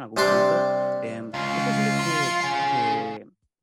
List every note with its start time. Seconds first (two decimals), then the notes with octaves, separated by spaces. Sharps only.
0.17 C3 G3 D4 C6 D6
1.34 C#2 F4
1.99 F3
2.41 G#4 F5